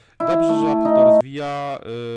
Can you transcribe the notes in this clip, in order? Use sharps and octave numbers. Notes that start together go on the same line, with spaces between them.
E4
A3
D#4